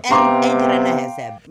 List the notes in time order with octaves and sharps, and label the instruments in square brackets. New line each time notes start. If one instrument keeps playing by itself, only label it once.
[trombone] C3 [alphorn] B3 [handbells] F5 G5 [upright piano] A#5 C6 D6